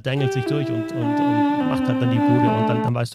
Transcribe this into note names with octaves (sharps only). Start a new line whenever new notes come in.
G4
E4
D4
C4
D4
A3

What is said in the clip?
dangelt sich durch und, und, und macht halt dann die Bude und dann, dann weißt